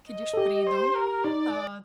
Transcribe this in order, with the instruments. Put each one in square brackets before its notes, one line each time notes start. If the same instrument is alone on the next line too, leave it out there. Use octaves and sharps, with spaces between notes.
[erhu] D#5
[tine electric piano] A4
G4
[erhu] C5
A#4
[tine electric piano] D#4 [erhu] D5